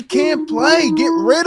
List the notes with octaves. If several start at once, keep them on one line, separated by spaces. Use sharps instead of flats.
F#4
F4
D#4
D#4
E4
F4
E4
D#4
E4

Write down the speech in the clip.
can't play. Get rid